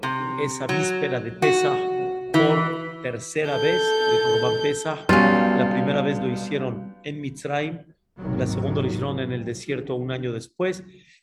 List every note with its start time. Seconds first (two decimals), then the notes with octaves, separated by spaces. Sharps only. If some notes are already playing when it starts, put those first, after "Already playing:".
0.03 C3
0.69 F#3
1.42 F#4
2.34 E3
3.49 A4 G6
5.09 B1 G3 C#4 F4
8.18 G#1 D#2 C3 D#3 F#3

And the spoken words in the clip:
esa víspera de Pesach por tercera vez, el Korban Pesach. La primera vez lo hicieron en Mitzrayim, la segunda lo hicieron en el desierto un año después,